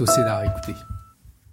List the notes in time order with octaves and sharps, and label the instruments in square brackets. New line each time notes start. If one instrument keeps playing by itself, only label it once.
[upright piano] E5 E6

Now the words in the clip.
au Sénat. Écoutez